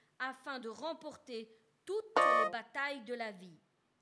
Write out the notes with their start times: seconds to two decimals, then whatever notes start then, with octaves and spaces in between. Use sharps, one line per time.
2.16 F3 D5 D#5 C#6